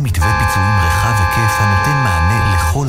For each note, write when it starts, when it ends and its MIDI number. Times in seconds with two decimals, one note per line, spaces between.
0.21 2.70 72
0.21 2.70 80
0.21 2.70 81
0.21 2.70 86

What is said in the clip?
מתווה פיצויים רחב היקף הנותן מענה לכל